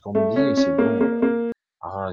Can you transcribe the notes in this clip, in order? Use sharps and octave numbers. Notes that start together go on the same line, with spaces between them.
A3
C#4
C#4
A#3
A#3
A#3